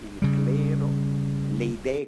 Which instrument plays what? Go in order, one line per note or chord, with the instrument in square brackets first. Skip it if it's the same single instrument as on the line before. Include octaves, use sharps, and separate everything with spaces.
[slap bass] C#3 G3